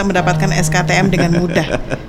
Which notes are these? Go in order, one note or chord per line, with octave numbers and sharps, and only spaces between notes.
D#3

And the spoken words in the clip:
mendapatkan SKTM dengan mudah.